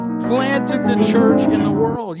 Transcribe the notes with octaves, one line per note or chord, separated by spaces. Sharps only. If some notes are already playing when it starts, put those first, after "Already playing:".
Already playing: B2 F#3 A#3
D#4
B2
G#3
B3
D4
A2 G#3
F3 A3
G#3 C4
A2 D4
F#2 D#4
D3
F#3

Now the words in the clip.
planted the church in the world?